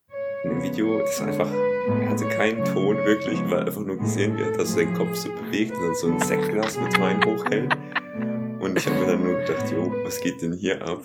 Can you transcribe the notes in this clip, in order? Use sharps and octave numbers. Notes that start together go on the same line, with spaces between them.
C#5
C#3 F3 B3
C#5
D3 G#3 B3
B4
A2 G#3 B3
C#5
C#3 F#3 A3 C#5
C#5
C#3 F3 G#3 B3
A2 G#3 B3
A4
A2 F3 A3 G#4
B2 A3
B4
D3 F#3 B3 A4
B2 F#3 B3 G#4
D3 F#3 B3
D5
B2 A3
D3 F3 G#3 B3 C#5
C#5
A2 G#3 B3
B4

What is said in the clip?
in dem Video, das war einfach, er hatte keinen Ton wirklich, war einfach nur gesehen, wie er da so seinen Kopf so bewegt und dann so ein Sektglas mit Wein hochhält. Und ich habe mir dann nur gedacht, jo, was geht denn hier ab?